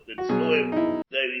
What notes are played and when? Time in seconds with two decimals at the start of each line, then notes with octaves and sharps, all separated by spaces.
0.18 F#4
0.29 B2 F#3 G#4
0.72 D#4
0.76 E4